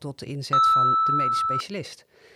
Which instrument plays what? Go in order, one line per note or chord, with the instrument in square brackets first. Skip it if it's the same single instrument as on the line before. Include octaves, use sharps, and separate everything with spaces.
[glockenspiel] E6